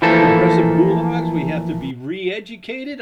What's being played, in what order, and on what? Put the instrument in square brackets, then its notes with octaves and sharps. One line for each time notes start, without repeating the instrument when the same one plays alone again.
[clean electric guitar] E3 F3 A3 A#3 A4